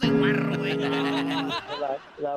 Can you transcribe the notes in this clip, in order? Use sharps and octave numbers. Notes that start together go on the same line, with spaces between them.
C#3 E3 A#3 C#4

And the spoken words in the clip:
de guarro, güey. la,